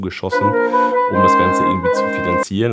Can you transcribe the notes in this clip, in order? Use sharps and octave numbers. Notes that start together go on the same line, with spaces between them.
F3 A#3 D4 B4
B4
A#4
B4
B4
D#3 G#3 C#4 C5
B4
D#3 G#3 C#4 C5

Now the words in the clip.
geschossen, um das Ganze irgendwie zu finanzieren.